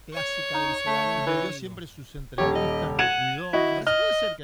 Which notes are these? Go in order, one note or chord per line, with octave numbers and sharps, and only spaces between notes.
C#5
D#4
A3
E3
D#1 G4 C#5
D#5
F#5 G#6 D#7 E7
E4 F#4 D#5
D#5 F6